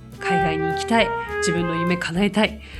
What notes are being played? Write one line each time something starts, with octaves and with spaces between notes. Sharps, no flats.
G4
G4
A#4
G#4
C5